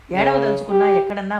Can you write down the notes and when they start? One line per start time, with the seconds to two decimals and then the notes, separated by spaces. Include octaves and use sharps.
0.16 C#3
0.70 G4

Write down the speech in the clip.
ఏడవదలుచుకున్నా ఎక్కడన్నా